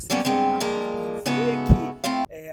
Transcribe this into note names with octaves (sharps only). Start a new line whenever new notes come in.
D3 F#3 G3 A#3 B3 C#4
G2 G#3 B3 C4
G2 F3 G#3 A#3 A#4
G#2 C#3 B3 E4 F#4 A4
A3 C4 E4 F4 F5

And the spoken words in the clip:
ser em formato em V, que é,